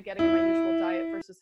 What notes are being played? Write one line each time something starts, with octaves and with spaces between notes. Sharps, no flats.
E4